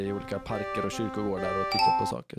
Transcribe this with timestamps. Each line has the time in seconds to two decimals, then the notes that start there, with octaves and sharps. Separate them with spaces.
0.06 C4
0.49 G4 D5
0.92 C4
1.36 G4 D5
1.72 G5
1.79 C4 A5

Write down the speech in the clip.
i olika parker och kyrkogårdar och tittat på saker.